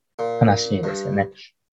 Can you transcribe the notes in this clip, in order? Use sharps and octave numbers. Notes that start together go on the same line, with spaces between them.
A#2
G2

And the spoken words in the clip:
話ですよね。